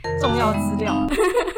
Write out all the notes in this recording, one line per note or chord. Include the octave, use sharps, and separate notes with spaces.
F2 C3 D#3 A#4
A#3 F#4 G5 A5 D6
G#3 D5 E5 E6
G3 G#3 B3 D#4
C4 D#4 F5 G#5 B5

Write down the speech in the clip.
重要资料。